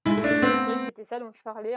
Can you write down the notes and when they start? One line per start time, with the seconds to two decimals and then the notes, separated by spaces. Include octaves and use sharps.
0.06 G#3 E4
0.17 A3
0.24 D4
0.31 A3
0.42 B3 C4